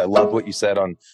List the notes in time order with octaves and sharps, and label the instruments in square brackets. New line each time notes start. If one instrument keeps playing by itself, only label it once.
[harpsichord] G#3 A3 E4 F#4 G#4 F#5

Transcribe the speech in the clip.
I love what you said on